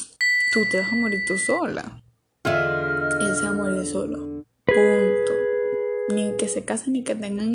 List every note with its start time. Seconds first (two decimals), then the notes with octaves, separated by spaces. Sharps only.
0.21 B6
2.45 E2 D3 F4 G#4 D#5 E5 F6
4.69 G#4 B4